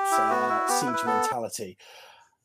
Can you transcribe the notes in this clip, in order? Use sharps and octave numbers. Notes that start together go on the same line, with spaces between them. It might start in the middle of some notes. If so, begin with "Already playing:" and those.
Already playing: G4
E4
B3 F#4
E4
B3 G4
B4
E4
B4
B3 A4